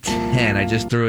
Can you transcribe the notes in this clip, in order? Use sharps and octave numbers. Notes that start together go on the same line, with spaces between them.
C2 A#2 F3 A#3 A5
F5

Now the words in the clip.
ten. I just threw